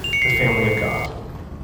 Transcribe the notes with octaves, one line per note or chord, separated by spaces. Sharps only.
F7
C#7
C7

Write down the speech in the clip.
the family of God.